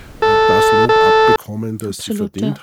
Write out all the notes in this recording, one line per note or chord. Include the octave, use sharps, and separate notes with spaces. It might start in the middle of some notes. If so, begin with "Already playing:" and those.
A4
A4